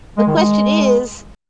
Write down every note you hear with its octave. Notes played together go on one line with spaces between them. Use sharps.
G#3
D#3
G#3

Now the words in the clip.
the question is,